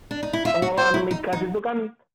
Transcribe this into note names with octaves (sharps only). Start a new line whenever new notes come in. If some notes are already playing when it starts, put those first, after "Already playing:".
D4
D#4
E4
F4 E5
F#4
F4 C5
E4
D#4
D#4